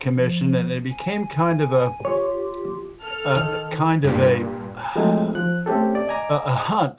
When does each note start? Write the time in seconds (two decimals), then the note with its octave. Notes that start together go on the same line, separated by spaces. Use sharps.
0.14 F3
0.90 G#5
2.05 F4 G4 C#5
3.03 A4 F6
3.36 D#3
4.04 G2 A#2
4.96 F3 F#3 G#3 A3 C4 D#4
5.35 F3 F#6
5.66 A3 C4 C#4 G4 A4
5.95 D5
6.08 D#5 G#5 A#5 D6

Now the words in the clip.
commission, and it became kind of a, a kind of a a hunt,